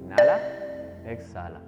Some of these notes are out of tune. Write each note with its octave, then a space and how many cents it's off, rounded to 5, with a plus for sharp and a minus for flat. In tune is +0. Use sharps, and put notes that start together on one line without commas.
D5 +10